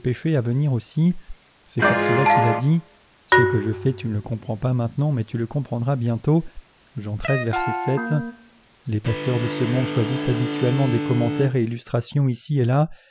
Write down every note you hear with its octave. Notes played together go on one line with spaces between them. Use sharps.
G#2 E3 F4 G#4 D5 G6
F5 A5
G2 F#4 A#6
D#5 E5
F4 F#5 A5
A#3
D3 B4